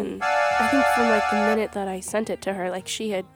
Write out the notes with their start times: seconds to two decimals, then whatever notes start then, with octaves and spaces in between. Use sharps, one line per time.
0.21 D5 F5 F#5 G#5 A5 E6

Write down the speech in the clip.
and I think from like the minute that I sent it to her like she had